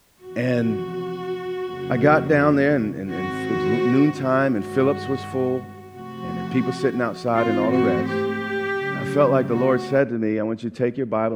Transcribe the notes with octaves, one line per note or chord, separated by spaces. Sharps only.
E2 C3 F3 F#4
F2 C#3 F#3 A#3
G#2 D#3 G#3 C4 F#4
G2 D#3 G#3 F#4
C3 F3 A3 F#4
G#2 E3 A3 C4 F4
F#4
G4
C#3 F#3 A3
F#4